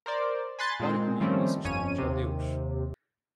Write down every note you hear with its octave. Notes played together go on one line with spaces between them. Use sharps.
A#4 C5 D5
G#5 B5 C6 F#6 A6
A#2 G#3 C4
D#3 F3 G3 A3 C4 C#4
G1 F2 C#4 C#5 D#7
D#2 C3